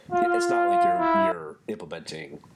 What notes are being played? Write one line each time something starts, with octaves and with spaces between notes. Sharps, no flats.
F4
E4